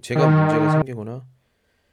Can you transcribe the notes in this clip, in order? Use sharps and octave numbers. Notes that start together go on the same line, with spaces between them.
D#3